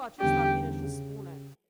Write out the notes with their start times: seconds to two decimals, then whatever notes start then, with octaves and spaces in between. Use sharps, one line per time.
0.20 E2 D3 G3 C#4 G4
0.83 C#3